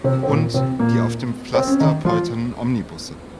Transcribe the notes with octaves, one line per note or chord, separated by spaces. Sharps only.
C3 C4
C4
A#2 A#3
C3 C4
A#2 A#3
C4
C#4
D#3 D#4
F3 F4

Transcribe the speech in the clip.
und die auf dem Pflaster polternden Omnibusse,